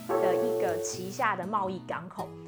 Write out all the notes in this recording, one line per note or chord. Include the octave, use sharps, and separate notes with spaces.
F4 G4 A4 C#5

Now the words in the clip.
的一个旗下的贸易港口。